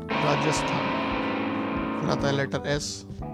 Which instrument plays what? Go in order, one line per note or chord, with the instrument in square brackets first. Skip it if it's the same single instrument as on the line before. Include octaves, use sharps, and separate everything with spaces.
[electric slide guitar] A3 C4 C#4 D#4 E4 F#4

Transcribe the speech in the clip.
राजस्थान फिर आता है लेटर एस